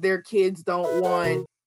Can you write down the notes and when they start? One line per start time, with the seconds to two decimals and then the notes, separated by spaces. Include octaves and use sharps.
0.84 B4 E5 B5
1.04 A4 C5 D#5 F#5
1.24 C3 E3 F#4 A#4